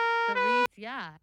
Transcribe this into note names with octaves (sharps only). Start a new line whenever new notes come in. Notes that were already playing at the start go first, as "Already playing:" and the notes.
Already playing: A#4
B4